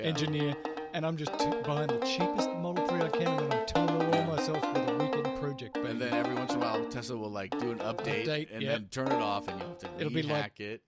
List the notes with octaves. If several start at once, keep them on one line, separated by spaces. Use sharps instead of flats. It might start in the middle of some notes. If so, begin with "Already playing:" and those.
D3
D#3
D3
D#3
D#3
D#3
G3
D#4
A#3 D4
A#3
A3
A#3
A#3
C4
A#3 D4
C4 D#4
A#3 D4
C4
A3
A#3
C4
A#3
A3
D4 F4
D4 F4
D#4 G4
D#4 G4
C4 D#4
G4
D4 F4
C4 D#4
A#3 D4
C4
A#3
C4
A#3 D4
D4 F4
D#4 G4
D#4 G4
D4 F4
C4 D#4
A#3 D4
D3
D#3
F3
A3
A#3
D#4
A#3 D4
G3
F3
F3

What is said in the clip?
engineer, and I'm just t- buying the cheapest Model Three I can, and then I'm turning it all on Yeah. myself with a weekend project. Baby. And then every once in a while, Tesla will like do an update, Update, and yeah. then turn it off, and you'll have to it'll be rehack like it.